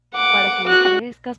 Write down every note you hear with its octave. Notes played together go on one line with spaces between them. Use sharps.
F#5 D6
F#4 F#6